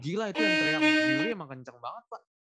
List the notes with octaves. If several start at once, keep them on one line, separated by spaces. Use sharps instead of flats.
D#4
D#4